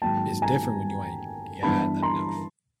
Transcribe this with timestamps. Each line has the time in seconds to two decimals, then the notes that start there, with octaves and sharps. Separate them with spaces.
0.02 G#2 D#3 F#3 A#3 G5 A5
0.42 G#5 A#5
1.63 G2 E3 G3 B3 D4 A5 B5
2.02 A#5 C6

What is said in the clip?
it's different when you ain't got enough.